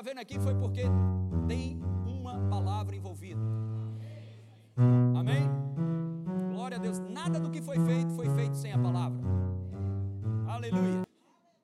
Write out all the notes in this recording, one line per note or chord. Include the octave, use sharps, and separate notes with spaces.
G2
F#2
E2
F#2
G2
A2
B2
C#3
E3
F#3
F#3
E3
E3
C#3
B2
F#2
G2
A2
F#3